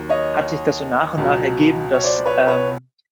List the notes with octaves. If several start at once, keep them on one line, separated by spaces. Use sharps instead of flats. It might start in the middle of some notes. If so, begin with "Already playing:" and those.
Already playing: D#2 D#3 F#3
C#5 D#5
C#2 B2 F#3
C#5
C5 D5
B4 C#5
B4 C#5